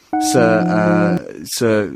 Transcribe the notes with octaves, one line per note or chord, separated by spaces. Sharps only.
D#4 F#5
F3
F3
F3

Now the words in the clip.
se uh se